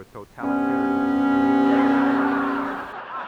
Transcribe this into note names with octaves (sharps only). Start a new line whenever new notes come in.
G2 C3 G3 B3 C#4